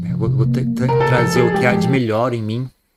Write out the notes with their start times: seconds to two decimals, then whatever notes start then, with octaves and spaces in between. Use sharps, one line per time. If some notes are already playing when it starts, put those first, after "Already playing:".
Already playing: F3
0.09 C3
0.27 C3
0.45 A#3
0.63 A#3
0.82 C3
0.89 A#4
1.00 C3 A4
1.18 F3 A4
1.36 F3 G#4
1.54 G#3 G4
1.71 F3 G4